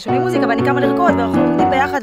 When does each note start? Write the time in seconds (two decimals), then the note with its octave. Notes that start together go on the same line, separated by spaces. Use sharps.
0.08 B2 F#4 F#5
0.34 A3 C#4
0.58 B2
0.83 A3 C#4
1.08 F#2
1.34 E3 B3 D4
1.59 F#2 F#4 F#5